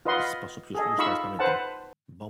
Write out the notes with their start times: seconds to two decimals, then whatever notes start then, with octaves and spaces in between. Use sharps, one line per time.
0.05 F4 B4 D#5 F#5 C6
0.75 G#4 A4 D#5
0.98 D#4 F4 F5 B5 C#6 E6
1.39 B4 C5 F#5 A5